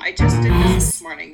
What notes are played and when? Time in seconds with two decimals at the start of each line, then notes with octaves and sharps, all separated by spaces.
0.19 D#2 A2 D3 A#3
0.32 A#2
0.48 F#1 C2 F3
0.61 A1 F#3
0.75 G#1